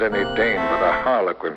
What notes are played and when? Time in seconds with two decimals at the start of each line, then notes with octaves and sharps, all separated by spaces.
0.12 C3 A#3 F#6
0.56 A3 C4 E4 A4 E5 F#5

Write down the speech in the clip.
any Dane, but a harlequin,